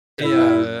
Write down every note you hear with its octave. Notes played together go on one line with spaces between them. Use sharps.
E4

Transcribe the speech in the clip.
et,